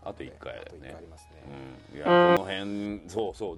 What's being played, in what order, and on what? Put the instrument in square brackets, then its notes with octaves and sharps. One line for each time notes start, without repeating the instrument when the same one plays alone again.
[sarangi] F3